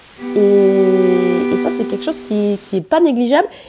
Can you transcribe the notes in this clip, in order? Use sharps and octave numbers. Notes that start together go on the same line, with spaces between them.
B3 G4